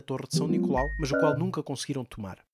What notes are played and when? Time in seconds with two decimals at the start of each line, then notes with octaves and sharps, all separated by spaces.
0.33 D#3 E3 F#3 B3 G4
0.49 F#3 G#3 B3 C4 F4
0.76 G#1 A#6
1.12 C#4 B4 D5 D#5 F6 F#6
1.33 B2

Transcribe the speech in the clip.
Torre de São Nicolau, mas o qual nunca conseguiram tomar.